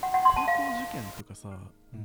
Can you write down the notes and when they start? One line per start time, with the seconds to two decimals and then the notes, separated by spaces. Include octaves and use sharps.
0.03 F#5
0.14 F#5
0.25 C6
0.36 A5
0.48 F5